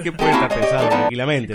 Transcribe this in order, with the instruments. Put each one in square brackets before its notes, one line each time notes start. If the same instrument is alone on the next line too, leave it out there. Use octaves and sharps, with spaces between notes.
[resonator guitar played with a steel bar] G#3 C4 G4 A4
A#3 C4 C#4 E4 F#4 G4
G#3 C#5 D#5
G4 C#5 D#5
E3 G#3 D4 D#4 A4
F3 B3 D#4 E4 D5 A5